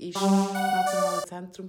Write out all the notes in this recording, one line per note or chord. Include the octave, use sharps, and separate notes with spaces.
G3
F#5
D5